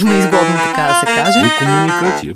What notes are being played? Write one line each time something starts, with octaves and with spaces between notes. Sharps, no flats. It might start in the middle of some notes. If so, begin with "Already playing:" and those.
D#3
E3
E3
C4
F4
A#3
F5
D#4
G3
F3
D2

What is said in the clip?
има изгодно, така да се каже. И комуникация.